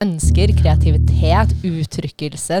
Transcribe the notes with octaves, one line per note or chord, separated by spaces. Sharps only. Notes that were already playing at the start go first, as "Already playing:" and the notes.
D#2 A#2